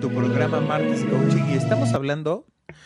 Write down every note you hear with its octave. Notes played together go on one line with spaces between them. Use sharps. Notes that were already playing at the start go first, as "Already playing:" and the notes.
Already playing: A#2 G#3 B3 B4
D#3 A#3 C#5
C#3 E3 G#3 E5
A#2 A#3 E5